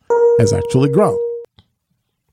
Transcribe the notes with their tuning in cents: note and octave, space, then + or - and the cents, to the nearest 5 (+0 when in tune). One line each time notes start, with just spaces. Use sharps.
A#4 +20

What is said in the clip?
has actually grown.